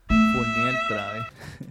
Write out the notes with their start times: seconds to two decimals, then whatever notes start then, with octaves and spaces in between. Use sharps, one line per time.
0.10 A3 B3 E5